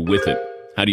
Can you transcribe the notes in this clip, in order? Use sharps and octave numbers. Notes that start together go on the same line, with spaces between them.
G4 G#4 A#4 C5 F5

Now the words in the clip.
with it? How do